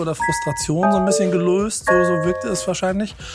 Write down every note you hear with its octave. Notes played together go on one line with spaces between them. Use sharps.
A#5 G#6 B6
C#5 E5 G#5 A5 D#6 G6
A4 D5
C5 D#5 A5 C#6 G#6 A#6